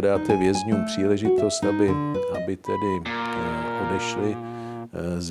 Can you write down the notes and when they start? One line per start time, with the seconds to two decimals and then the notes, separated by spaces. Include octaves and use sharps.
0.15 D#4
0.29 G#5
0.55 G#5
0.72 A3
1.25 F#4
1.38 E5
1.62 D#4
1.88 D3
2.14 B4
2.34 D#5
2.66 B5
3.06 A#2 A#4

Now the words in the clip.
dáte vězňům příležitost, aby, aby tedy odešli Eh, z